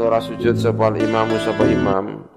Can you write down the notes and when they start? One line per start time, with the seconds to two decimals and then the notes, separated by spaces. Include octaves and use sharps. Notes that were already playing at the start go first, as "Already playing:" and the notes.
Already playing: A1 A2 C4
0.39 A1 A2 F#3
1.00 D4
1.30 E4
1.60 E2 B2 F#3 C4 D4 F#4